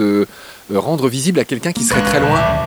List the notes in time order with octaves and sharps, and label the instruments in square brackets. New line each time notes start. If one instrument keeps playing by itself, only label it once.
[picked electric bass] A#3
[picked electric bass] A#1 F3 G#3 [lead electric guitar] B4 F5 [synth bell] B5 C#6 F#6
[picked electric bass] E1 [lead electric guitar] F#2 A5
[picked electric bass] D#1 G#1 D2 [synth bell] E5 D6